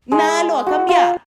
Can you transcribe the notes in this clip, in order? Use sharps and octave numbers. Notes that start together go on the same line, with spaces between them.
G#3
F#4
F4